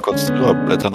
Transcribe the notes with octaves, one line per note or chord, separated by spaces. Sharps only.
D3 G#3 C#4
B3
C#4
D3 G#3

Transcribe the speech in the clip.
kurz drüber blättern,